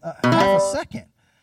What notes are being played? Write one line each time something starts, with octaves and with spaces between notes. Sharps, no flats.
B2
E4
G3